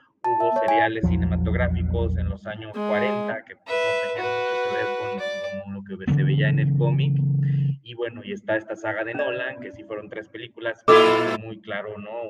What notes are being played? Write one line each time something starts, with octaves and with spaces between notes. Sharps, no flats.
A5
E5
C#5
G#5
A#1 E2 F3 F#3
G#3
B4 E5
F#4 B4
D5
C#3 E3 F#3 B3
C#4 D5
A#2 E4 F4 A4 D6